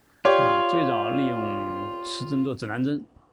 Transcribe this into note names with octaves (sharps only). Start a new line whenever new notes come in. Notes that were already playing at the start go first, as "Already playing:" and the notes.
F4 G4 C#5 D5